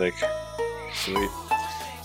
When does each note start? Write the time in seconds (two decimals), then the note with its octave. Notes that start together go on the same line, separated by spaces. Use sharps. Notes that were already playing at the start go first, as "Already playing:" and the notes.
0.22 D#5
0.58 A#4
1.16 B5
1.51 A5